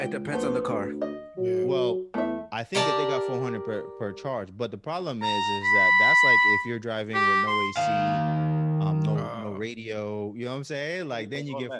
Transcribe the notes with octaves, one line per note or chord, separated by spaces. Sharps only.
C#2 G5
A#1 A3 B3 C5
D2
D#5
F#3
E2 A3 E5
G4 A#4 D5 A5
A#5
B5
G4
C6
D#3 F5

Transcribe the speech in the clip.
It depends on the car. Yeah. well i think that they got 400 per, per charge but the problem is is that that's like if you're driving with no ac um no no Oh. radio you know what i'm saying like then you get that.